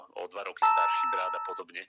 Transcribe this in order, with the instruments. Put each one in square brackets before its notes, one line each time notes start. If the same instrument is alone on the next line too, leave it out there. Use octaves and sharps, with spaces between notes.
[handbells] A5 A#5 E6